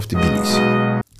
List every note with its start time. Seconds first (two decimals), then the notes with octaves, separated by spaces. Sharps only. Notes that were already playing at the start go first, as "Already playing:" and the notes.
0.14 B1 B2 G#3 B3 D#5
0.50 B1 B2 G#3 B3 D#5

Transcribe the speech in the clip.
w Tbilisi.